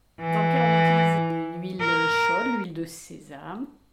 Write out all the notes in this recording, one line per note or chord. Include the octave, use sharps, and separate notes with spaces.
E3
A#4